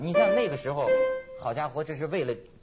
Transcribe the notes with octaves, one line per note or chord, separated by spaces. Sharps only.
D5
C5